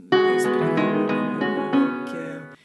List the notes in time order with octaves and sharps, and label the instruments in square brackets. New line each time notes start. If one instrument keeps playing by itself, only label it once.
[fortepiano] G#3 [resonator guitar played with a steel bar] F#4
[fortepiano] B3
[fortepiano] G#3 [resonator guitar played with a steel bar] B3
[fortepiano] E3
[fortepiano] D#3 [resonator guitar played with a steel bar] G#3
[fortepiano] D#3
[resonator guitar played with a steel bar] G#3 [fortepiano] B3
[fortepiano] C#4 [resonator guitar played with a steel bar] F#4
[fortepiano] C#4
[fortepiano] B3 [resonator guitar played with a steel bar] C#4